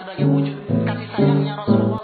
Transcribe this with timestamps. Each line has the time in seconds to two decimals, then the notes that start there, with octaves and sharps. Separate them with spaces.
0.18 D3 G3 C#4
0.68 A2 E3 B3
1.18 D3 G3 C#4
1.67 A2 G3 B3